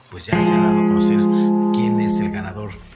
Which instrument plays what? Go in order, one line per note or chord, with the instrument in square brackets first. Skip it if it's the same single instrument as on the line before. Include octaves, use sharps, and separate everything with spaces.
[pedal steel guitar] F3 G#3